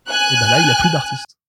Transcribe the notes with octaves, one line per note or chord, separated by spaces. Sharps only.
G#5 F#6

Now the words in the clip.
Et bah là, il a plus d'artistes.